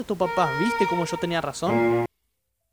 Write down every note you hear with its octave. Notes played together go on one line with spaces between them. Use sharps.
A#4
A#2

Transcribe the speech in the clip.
a tu papá, ¿viste cómo yo tenía razón?